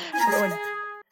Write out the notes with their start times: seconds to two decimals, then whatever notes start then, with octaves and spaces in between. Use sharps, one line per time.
0.13 G#5
0.20 A#5
0.27 G#4